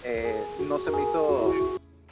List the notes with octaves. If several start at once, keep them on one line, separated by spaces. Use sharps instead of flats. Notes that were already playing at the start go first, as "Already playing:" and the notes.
A#4
G#4
F#4
A#4
G#4
F#4
E4
F#4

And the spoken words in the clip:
Eh, no se me hizo